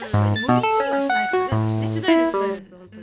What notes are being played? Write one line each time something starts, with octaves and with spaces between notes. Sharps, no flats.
G#2
A6
B2
A4
C#4
C#4
F#5
F#4
A2
E4
G3